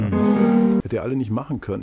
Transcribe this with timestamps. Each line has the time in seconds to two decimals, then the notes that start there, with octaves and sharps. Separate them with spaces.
0.12 G#3 B3
0.26 B3
0.36 G3 A#3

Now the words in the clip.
Mhm. Hätte er alle nicht machen können.